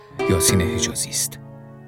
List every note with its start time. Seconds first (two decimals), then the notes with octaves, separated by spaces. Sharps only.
0.19 E4 G4
0.49 A#2